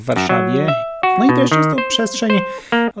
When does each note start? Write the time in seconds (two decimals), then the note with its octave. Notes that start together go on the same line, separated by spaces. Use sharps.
0.16 F#2
0.29 F#3
0.68 E5
1.03 F#4
1.29 B2
1.52 D#3
1.78 C5
2.30 C5
2.72 A#3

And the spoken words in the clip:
w Warszawie. No i wreszcie jest to przestrzeń o